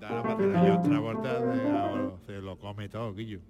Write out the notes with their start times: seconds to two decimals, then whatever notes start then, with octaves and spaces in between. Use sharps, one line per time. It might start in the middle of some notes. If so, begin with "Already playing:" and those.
0.09 A#2
0.24 A3
0.39 G3
0.54 F3
0.61 G3
0.68 F3
0.84 D3
1.13 A3
1.29 A#3
1.39 A#3
1.43 C4
1.54 C4
1.64 D4
1.74 F4
1.84 D#4
1.93 C4